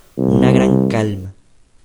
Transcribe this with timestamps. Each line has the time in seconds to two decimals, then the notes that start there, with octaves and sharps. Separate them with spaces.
0.18 C2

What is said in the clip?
una gran calma.